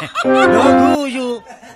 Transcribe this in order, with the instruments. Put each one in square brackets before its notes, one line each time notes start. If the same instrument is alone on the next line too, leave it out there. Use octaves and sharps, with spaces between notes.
[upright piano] C4 [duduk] G4
[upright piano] G2 [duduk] F4
[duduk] D4
[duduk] C4 [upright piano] F4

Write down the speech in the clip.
Lho guyu.